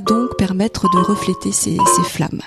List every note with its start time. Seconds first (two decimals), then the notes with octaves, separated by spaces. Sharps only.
0.07 F#4 A4 C5 D6
0.85 C6
0.96 E4 G#4 C#5 C#6
1.79 B5
1.86 F4 A#4 C#5 C6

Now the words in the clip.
donc permettre de refléter ces, ces flammes.